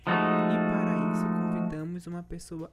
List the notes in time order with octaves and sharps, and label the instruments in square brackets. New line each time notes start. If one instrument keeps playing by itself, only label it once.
[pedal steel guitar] F3 G#3 A3 D#4 F#4